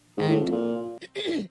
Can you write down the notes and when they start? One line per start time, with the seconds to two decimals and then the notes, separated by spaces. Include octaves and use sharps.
0.17 G#2
0.29 A2
0.40 F2
0.52 A#2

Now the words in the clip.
and